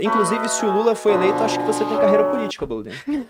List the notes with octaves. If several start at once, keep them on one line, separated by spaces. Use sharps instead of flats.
A3 F#4 B4 B5
D#5
G#5
B2 D3 F3
F#3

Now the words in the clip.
Inclusive, se o Lula foi eleito, acho que você tem carreira política, Bolden.